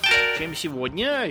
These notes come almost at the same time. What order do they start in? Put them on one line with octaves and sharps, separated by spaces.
G5 A5 F#4 A#4 D5